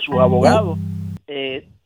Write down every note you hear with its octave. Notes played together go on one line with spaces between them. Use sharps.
G2 E3 G3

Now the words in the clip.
sus abogados eh,